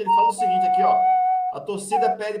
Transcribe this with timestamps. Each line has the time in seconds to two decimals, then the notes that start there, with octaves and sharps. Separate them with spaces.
0.07 A#5
0.39 F#5
1.92 G#5
1.96 F#5